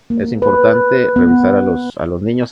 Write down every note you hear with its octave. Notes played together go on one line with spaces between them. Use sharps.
A#3
B4
B3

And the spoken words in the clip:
es importante revisar a los, a los niños.